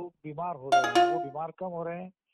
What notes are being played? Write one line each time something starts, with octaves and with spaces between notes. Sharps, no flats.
F5
G#4
F4